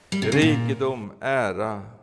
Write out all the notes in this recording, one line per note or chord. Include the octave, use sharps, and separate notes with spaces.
G3
C3
C#3
A#2